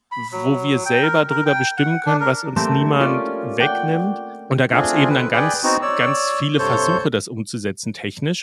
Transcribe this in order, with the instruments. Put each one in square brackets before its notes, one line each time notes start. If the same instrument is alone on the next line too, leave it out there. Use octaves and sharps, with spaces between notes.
[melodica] B5
F#3
G5
A#4
A#4
G5
F#5
D4
A#4
[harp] A3 A#3 C4 G4
C#4 F4 C#5 D5
D5 F#5 G5
[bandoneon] A3 C4 D4 F4 G#4
D3 B4
G#4 B4 D5 G5
B3 C4 D#4 F#4
C#5 D5 E6
G2 C3 A4 C5 C#5 G6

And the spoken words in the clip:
wo wir selber drüber bestimmen können, was uns niemand wegnimmt. Und da gab es eben dann ganz, ganz viele Versuche, das umzusetzen technisch.